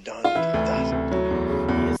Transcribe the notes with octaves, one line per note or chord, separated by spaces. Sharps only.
F4
E3 E4
D2
C3
D2
F#3
E2
C#3
E2